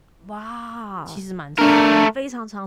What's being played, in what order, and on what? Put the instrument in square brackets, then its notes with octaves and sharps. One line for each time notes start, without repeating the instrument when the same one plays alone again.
[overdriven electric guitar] A3 A#4 [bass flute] D4